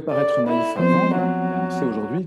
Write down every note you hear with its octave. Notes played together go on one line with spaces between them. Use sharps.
A4 D5
E4
F3 B3 C4 C5
F#3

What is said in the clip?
paraître naïf avant. Ben, on sait aujourd'hui